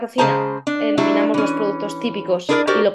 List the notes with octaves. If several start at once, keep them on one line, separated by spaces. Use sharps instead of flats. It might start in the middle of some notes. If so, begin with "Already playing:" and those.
C#3 G#3 G#4 C5 A5 A#5
D4
F#3 G3 D4 E4
E3 C#4
D4 E4 G#4 A#4 B4 D5
F#4 G4 A#4 C5 D5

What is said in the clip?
cocina, eliminamos los productos típicos y lo